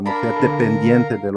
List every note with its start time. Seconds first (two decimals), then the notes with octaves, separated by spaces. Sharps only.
0.06 D4 A#4 F5 B5
0.36 D3 A4
0.74 F5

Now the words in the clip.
mujer dependiente del